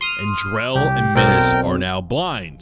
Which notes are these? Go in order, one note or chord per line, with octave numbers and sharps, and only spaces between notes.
C6 D#6 F6
C2 G4
B1 C4 A#4 D5 G5